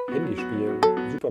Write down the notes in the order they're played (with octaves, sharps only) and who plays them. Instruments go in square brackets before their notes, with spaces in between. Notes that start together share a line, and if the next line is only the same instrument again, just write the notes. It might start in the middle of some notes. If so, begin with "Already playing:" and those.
Already playing: [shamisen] B4
[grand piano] B3 F#4
F#3
B3 F#4
F#3
B3 F#4
[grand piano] F#3 [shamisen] A4
[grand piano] B3 F#4